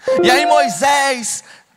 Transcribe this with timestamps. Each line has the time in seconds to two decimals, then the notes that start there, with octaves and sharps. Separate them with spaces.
0.08 C5
0.19 F4
0.29 F5